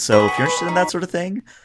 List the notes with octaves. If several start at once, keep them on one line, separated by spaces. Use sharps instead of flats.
B4 C#6 B6 D#7 F#7
G#4
F#4
G#4
B4
G#4
D#4